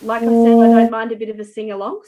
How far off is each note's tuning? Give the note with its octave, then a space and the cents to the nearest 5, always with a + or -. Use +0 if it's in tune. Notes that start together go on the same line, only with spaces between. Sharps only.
A#3 -15